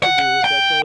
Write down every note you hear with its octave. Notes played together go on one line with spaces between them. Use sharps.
F#5
F#5
G5